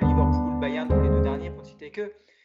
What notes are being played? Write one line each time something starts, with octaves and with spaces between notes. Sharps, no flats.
D#2 D3 G3 B3 D4
D#2 D3 G3 G#3 C4